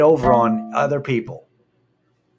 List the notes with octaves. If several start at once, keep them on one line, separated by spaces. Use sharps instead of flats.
A3 E4 D#5 F5 D6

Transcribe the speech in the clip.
over on other people.